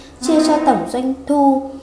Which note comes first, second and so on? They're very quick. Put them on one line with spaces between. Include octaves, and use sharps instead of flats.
B3 C4 E4 D#4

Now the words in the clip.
chia cho tổng doanh thu